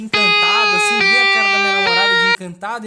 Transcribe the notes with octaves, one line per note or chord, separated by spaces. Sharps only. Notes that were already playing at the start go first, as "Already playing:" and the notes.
G#4
G4
A#4